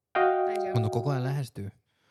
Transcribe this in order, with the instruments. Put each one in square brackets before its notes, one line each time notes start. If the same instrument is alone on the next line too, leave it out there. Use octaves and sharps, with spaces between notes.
[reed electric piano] F#4 D#5 F5 G5